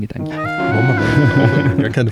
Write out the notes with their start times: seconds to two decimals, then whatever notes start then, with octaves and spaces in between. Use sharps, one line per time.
0.19 D#3
0.37 D#5
0.45 F5
0.58 F#3 C#4 F4
0.72 F#5
0.98 D#3 B4
1.38 F#3 C#4 F4